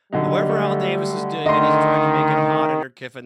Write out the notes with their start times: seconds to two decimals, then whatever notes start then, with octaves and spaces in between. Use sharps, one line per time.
0.13 D3 F#3 G3 D#4
0.49 A3
1.46 D3 D#3 A3 D#5 C6